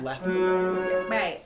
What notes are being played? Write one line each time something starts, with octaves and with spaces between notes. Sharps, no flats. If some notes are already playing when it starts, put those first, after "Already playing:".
F#3
C#5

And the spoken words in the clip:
left alone. Yeah. Right.